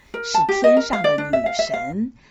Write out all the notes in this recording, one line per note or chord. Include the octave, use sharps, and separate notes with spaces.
A#4
A5
G4
D#5
A#4
F5
D5
D4
E5
F5
E5
F5